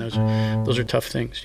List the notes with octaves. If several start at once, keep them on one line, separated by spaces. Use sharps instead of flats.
A2